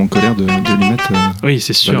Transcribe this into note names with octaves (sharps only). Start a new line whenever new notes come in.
F#4
F#4
F4
F#4
G4
A4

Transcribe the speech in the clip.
en colère de, de Lumet. euh, Oui, c'est sûr.